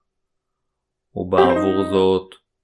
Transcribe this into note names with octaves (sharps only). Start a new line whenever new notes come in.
G4
C4
C5
D#4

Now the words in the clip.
ובעבור זאת,